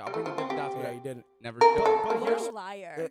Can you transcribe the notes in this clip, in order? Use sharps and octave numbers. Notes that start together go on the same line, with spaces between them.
G3
A3
F3
C4
G4
A#4
A4
A#3
A#3